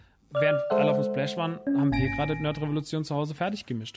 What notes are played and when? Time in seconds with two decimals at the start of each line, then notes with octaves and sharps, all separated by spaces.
0.35 D5 F6
0.70 G#3 A4 C5 E5 F#5
1.67 C#4
1.91 G1 A#2 G#5 A#6 D7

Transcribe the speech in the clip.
Während alle auf dem Splash waren, haben wir gerade Nerd Revolution zu Hause fertig gemischt